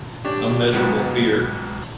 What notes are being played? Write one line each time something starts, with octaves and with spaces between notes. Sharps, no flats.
D4 G4 C#5
C#2 G#2 F#3 B3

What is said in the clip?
unmeasurable fear